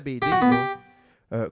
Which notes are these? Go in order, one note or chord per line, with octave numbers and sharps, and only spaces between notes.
G4
F#4
B3
G4